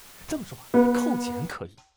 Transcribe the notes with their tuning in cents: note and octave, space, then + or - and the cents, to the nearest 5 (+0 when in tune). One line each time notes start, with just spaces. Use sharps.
B3 -40 B4 +0